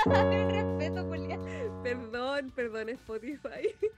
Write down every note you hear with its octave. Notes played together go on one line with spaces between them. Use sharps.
F#2 C#5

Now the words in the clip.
un respeto, Julián. Perdón, perdón Spotify.